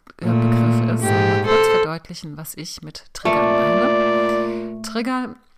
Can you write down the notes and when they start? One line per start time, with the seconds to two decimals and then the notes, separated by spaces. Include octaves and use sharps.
0.24 A#2 A3
1.02 G#2 G4
1.47 A4 C5
3.25 A#2 A3 D5